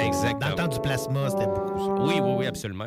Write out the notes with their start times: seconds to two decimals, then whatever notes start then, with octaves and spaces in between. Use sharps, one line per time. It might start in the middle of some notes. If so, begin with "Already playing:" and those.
Already playing: F#1 F#2 E3 C#4
0.45 D2 C#3 E3 A3
1.22 A1 G2 F#3 G3
1.98 E2 C#3 E3